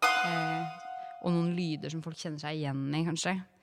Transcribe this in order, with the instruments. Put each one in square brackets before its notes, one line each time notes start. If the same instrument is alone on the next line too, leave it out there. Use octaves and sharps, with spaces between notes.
[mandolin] F5 F#5 C6 D#6